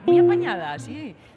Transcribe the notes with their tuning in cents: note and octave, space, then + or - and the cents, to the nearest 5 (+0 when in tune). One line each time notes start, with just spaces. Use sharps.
F4 -5